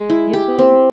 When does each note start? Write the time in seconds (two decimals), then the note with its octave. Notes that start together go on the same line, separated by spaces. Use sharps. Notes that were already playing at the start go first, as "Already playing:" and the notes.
Already playing: G#3
0.10 E4
0.33 G4
0.58 C4